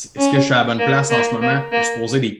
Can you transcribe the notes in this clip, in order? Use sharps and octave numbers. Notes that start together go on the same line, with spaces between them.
C#4
A#3
A#3
A#3
A#3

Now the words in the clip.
est-ce que je suis à la bonne place en ce moment, de se poser des